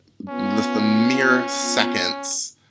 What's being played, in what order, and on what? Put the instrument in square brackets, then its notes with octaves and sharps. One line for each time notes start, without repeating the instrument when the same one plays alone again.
[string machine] B3 F4 [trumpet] C#4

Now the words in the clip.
with the mere seconds